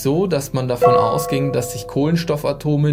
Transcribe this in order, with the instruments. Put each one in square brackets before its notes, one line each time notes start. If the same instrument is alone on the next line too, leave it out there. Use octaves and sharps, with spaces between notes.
[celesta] B4 F5 C#6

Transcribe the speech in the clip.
so, dass man davon ausging, dass sich Kohlenstoffatome